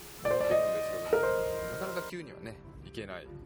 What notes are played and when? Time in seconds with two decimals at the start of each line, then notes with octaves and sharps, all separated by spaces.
0.25 D5
0.31 C5
0.40 D5
0.51 D#5
1.13 A#4
1.23 C5